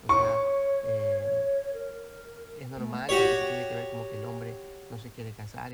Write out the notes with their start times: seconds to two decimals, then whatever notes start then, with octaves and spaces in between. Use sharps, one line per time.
0.09 C#5 C#6
1.73 A#4
2.78 A3
3.09 F#4 G4 C#5